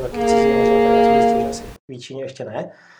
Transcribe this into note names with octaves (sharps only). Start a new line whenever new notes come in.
A#3 G#4